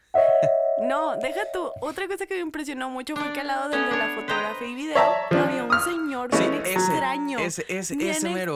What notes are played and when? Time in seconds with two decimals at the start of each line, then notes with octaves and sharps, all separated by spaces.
0.14 C#5 D#5 E5 F#5
3.16 D4 D5
3.72 A3 B3 C#4 C#5
3.91 D4 C#5
4.28 B4 C5 D#5 G5 A#5
4.95 C#5 D5 E5 A5 A#5
5.31 F3 D4
5.70 D#6 F6
6.32 E3 G#3 A3 C#4
6.76 F#3